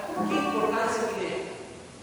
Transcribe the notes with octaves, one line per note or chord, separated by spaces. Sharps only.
F4
G#2 F3 F#4
G4
F#4
F#4